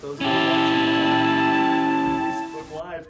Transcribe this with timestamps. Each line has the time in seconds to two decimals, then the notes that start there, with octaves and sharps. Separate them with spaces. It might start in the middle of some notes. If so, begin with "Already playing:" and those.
0.21 C#4 E4 G4 A5